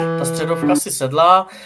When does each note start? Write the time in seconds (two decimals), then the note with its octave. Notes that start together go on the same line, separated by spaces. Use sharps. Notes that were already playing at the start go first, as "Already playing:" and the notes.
Already playing: E3
0.62 D3